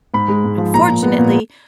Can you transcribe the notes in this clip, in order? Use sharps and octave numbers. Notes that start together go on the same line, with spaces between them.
G#2 B5
G#3
G#2
F3
A#2 A#5
A#2
B3
A#2